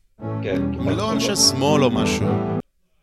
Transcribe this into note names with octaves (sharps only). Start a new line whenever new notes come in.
A2 E3 A3 C#4
E2 B2 G3 C#4
A2 G3 C#4
B2 A3 C#4
G2 D3 A3 C#4
C#3 G3 B3
E2 D3 G3
A2 E3 G3 B3